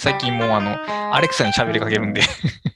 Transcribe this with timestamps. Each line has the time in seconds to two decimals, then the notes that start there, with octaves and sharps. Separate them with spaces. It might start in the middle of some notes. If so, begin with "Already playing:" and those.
0.07 G3
0.23 G4
0.41 F4
0.60 D#4
0.88 G#3
1.16 C5
1.45 G5
1.67 E3
1.90 B1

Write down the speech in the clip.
最近もうあの、アレクサに喋りかけるんで。